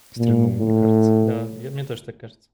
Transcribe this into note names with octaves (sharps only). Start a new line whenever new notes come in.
A#2
A2